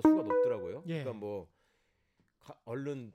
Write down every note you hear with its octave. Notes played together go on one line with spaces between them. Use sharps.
D#4
B4